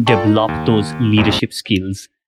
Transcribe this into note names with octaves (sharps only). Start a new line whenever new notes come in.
F4 A4 D5 G5 A5 C#6
D#4
D#2
D#2
A#1 F2 G#2